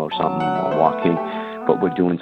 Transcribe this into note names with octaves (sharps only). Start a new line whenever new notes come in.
F#3 A5
F#5
E5
A3 C5
B4
A4
G4
A3 A4
B3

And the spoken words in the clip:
or something or walking, but we're doing